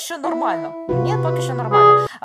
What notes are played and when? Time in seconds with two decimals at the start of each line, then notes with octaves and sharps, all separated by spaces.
0.23 E4
0.89 C3 F4 F#4 B4
1.72 G3 G#4